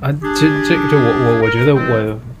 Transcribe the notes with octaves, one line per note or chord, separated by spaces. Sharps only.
D4 G4 G#4
A#4
D#3 E3 G#3 C4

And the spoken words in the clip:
啊，这这这我我我觉得我